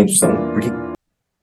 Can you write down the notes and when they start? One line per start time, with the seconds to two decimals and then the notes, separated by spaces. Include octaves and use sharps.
0.22 E2 E3 A#3 D4 F4